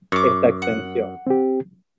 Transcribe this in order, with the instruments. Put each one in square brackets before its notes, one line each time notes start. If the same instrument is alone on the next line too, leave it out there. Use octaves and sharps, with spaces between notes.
[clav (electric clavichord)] F#2 [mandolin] C#6 D6
[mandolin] F#5
[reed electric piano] C4 G4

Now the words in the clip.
esta extensión.